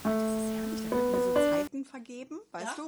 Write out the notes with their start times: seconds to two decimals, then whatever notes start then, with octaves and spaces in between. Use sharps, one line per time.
0.05 A3
0.92 B3
1.14 B3
1.36 D4